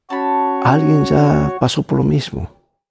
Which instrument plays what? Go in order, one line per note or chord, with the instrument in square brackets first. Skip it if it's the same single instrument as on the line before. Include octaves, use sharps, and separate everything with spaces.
[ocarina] C#4 [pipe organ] F#4 C#5 [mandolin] A5 B5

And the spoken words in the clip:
Alguien ya pasó por lo mismo.